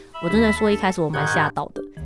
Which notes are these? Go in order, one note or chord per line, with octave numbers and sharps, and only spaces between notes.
E5 B5
A4
G#2 D#3 F#5 G6 G#6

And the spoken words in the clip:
：“我真的说一开始我蛮吓到的。”